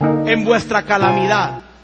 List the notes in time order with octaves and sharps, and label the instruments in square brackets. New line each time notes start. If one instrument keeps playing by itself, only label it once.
[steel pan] D3 A#3 D#4
[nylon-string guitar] C3 F4 G#5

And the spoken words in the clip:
en vuestra calamidad